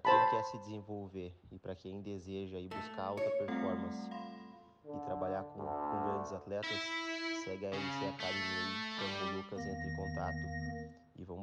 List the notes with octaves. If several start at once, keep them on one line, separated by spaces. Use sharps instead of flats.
C5 A5 B5
A3
C#5
G3 A3 C4 F4 A4 F#5
F5 B5 C6
D3
D2
E4
C#3
A3
G3
E2 D#3 A#3 A#6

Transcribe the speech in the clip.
quem quer se desenvolver e para quem deseja ir buscar alta performance e trabalhar com, com grandes atletas, segue a LC Academy aí, chama o Lucas, entre em contato e vamos